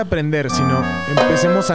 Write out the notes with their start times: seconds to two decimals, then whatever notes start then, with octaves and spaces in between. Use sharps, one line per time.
0.49 F#2 F3 B3 D6
0.82 C#5
1.17 B3 D#4 C5
1.47 E5